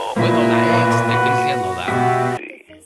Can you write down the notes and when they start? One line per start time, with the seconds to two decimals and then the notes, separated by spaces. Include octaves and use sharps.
0.16 A#2 A#3 E4 B4
1.14 F#4
1.88 B2 F#4 G4 E5 F#5